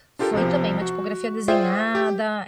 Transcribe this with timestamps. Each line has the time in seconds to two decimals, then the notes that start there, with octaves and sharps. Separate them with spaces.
0.19 D4 F4 G4 A4 A#4
0.33 B1 C3 F3
0.81 F#4
1.48 F4 G#4 C5 D5 E5 G5
1.95 G4